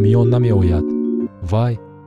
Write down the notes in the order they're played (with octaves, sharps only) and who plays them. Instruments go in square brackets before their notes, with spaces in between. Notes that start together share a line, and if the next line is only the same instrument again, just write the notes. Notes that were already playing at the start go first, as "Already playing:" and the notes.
Already playing: [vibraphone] A#3 C#4 G4
F4
D#4 F#4
A#3
F#4
D4
A#3
F4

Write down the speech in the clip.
миён намеояд. Вай